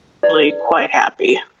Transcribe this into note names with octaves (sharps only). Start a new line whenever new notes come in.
E4 B4 D5